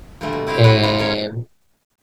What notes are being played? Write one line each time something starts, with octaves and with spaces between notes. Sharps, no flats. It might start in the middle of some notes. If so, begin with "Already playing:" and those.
A#2 D3 F3 G3 A3
B2
C4 E4 D#5 F5 G5
E4 F#4 G4 B4 D5
C#3 B3 F4 A#5
C#4 F4 A#4 C#5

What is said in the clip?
אה,